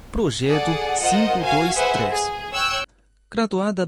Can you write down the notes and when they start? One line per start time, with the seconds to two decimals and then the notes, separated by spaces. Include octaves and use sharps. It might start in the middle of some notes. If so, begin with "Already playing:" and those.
0.45 G#4 A4 D5 F#5
1.00 F4 A#4 C5 D#5 F#5
1.43 F#4 F5 G#5
1.75 G#4 B4 C5 E5 F#5 G#5
2.10 G#4
2.53 C#5 G5 E6 F#6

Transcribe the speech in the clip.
Projeto 523 graduada